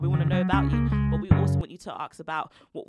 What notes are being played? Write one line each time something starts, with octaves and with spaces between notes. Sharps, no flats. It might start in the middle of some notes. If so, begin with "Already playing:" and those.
Already playing: F#2 C#3
D#3
F#3
C#2 C#3 C#4
A#3
G#3
F#2 C#3 F#3